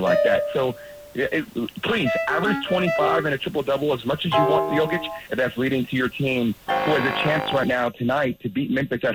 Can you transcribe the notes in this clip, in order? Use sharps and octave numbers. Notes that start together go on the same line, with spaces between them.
D5 D#5
E5
G4
C#4
D5
E5
G4
D#3 G4 E5 G#5 C6
G#1 F#3 C5 F5 G5 A6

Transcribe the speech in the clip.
like that. So. It, please average 25 and a triple double as much as you want Jokic, if that's leading to your team who has a chance right now tonight to beat Memphis at